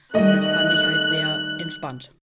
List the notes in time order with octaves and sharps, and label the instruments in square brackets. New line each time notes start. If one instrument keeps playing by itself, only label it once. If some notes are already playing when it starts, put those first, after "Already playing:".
[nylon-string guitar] D#3 G3 [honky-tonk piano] A3 D#5 [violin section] F#6